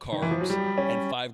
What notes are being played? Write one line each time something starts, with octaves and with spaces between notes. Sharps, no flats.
D#3
E3
F3
F#3
G3
C#4